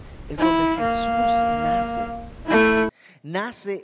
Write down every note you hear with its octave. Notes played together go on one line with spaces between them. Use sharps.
E4
A#3 F5
A3 E4